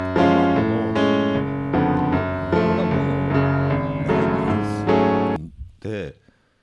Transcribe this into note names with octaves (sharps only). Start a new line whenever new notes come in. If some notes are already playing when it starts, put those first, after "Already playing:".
Already playing: F#2
F3 G#3 C#4 F4
A2
G#3 C#4
F#1
F2 D3 F3 B3
F#2
F3 A3
F#1
F#2 C#3
G#1
F#2 C#3 F#3 A3
G#2
F#3 A3 C#4 G#4